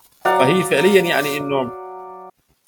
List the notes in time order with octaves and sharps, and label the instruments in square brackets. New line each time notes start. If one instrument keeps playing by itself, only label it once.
[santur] F#3 D5 F5 F#5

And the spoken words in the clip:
فهي فعليا يعني إنه